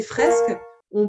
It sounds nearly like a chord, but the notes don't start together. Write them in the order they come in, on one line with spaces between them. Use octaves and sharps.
A#4 A5 F5 C#6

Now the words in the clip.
fresques, on